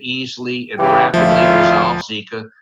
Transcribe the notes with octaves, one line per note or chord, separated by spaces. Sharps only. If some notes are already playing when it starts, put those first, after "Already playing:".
C#3 E3 G4 G5
G#1 D2 A2 F3 F4 E5